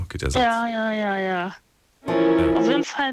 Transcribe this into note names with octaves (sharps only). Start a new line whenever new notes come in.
E3 F3 C#4 E4 A#4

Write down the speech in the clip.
geht der Satz. Ja, ja, ja, ja. Ja. Auf jeden Fall